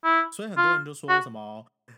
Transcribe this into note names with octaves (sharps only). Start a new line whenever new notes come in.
E4
F4
F#4